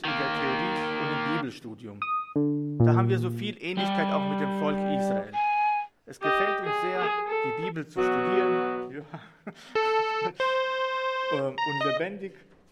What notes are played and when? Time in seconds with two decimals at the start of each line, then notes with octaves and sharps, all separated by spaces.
0.05 D#3 A#3
2.02 D#6
2.36 D3
2.80 A#2
3.78 G3
5.34 G#5
6.22 G4 D#5
6.64 G#4
6.97 G#4
7.27 A4
7.97 B2 F#3 B3 F#4
9.75 A4
10.40 C5
11.58 A#5
11.81 D#5